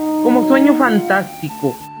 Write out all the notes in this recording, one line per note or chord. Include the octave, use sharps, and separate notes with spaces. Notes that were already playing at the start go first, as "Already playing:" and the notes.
Already playing: D#4
A#2 F#3
F4